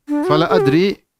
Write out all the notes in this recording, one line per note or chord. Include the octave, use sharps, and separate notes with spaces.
D4
F#4
A4
G4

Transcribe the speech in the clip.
"Fala adri